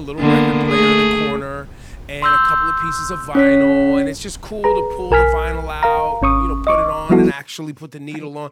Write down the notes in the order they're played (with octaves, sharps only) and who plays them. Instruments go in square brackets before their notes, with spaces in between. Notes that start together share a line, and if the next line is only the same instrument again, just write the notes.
[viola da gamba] D3 A#3 B3
A3 G#4
[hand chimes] C6 E6 G6
C#4 C#5 B6
[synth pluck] G#4 B4 A#5
B1 A#4 G#5 F6 B6
A#4 F5 A#5
G#1 C#4 C#6 D#6
D#5 C#6 D6
F3 G3 B3 E4 F#4 A4